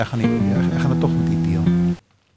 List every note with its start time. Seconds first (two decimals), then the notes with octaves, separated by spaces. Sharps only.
0.24 A#2 A#3
0.40 G2 G3
0.56 F2 F3
0.71 E2 E3
1.66 F2 F3